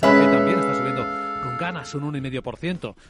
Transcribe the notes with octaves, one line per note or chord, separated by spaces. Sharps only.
G#3 C#4 A4 B4 E5 F5